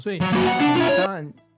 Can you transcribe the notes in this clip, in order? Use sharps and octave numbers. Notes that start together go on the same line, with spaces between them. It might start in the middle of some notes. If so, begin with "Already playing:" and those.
F#3
A#3 F#4
F#5
D4
F4 E5
C#5